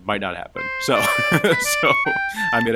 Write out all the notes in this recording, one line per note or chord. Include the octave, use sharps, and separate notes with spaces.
C5
D5
B4
D5
C#6
G5
A5